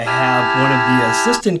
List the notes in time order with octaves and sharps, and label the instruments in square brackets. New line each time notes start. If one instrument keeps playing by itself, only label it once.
[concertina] E4 G4 G#5 A5 E6 F6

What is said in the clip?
have one of the assistant